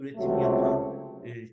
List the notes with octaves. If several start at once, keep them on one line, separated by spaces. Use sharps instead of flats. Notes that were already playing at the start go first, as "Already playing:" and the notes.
C#2 C3 F#3 A3